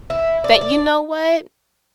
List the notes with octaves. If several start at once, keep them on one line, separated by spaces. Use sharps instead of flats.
E4
D5
D5